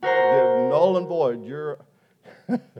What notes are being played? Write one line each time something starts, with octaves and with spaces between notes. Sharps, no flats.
F#4 A#4 C5 A#5